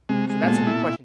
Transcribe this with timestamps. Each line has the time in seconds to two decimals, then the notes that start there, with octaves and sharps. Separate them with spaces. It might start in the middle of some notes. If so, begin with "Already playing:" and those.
0.09 C3 G#3
0.29 G#3
0.43 A#2
0.47 B2 A4
0.67 E4